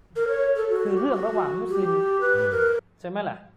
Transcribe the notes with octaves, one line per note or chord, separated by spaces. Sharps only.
A#4
C#5
A4
F#4
G4
F#4
G4
B4
A#4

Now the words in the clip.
คือเรื่องระหว่างมุสลิมอืมใช่ไหมล่ะ